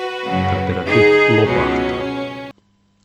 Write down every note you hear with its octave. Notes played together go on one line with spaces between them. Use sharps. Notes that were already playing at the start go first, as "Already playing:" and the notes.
Already playing: F#4 B4
F#2 C#3 F#3
D#4 G#4
C#2 B2 F#3 C#4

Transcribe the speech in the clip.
tai peräti lopahtaa.